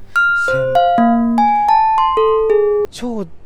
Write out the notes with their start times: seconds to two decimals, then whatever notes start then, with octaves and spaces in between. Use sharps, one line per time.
0.16 F6
0.48 C5
0.75 F5
0.98 A#3
1.38 G#5
1.69 A5
1.98 C6
2.17 A4
2.50 G#4